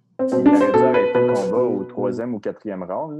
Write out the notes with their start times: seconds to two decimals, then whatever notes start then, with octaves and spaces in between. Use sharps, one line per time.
0.19 C4
0.32 B2 C4
0.46 D4
0.61 C5
0.74 B2 A4
0.94 B4
1.15 B2 B4
1.29 B4
1.42 B4
1.56 B2
1.98 B2